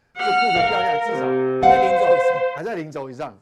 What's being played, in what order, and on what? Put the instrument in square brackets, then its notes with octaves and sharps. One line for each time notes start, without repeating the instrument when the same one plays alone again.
[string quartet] F#5 F6
[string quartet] A#4 [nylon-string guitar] F5
[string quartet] C3
[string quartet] C5 [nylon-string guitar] F5 F#5